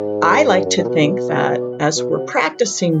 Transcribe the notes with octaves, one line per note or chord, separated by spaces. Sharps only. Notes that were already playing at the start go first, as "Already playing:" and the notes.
Already playing: G#2
G#2
G2
F#2
G2
A#2
B2
B2
B2
C3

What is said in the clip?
I like to think that as we're practicing